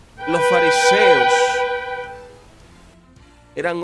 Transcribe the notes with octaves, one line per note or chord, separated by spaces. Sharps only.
B4 G5